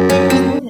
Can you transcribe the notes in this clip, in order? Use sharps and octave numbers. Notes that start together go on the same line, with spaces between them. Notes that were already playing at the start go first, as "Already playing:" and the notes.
Already playing: F#2
C#4
C4